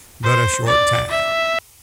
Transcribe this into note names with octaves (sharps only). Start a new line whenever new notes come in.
C5
D5
E5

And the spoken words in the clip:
but a short time.